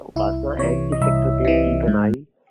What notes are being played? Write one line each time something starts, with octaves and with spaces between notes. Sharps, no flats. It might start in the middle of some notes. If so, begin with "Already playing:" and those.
C2 E4
C3 E3 C#5
D#5
C2 E5
C3 E3
G#2